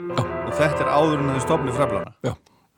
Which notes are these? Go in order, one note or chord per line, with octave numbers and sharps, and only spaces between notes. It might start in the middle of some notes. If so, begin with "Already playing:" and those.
Already playing: F3
B2 C5
E2
E5
B2
D5
E2
B2 C5
E2
B2 B4
E2
B2 A4
C2 B4
B2
D5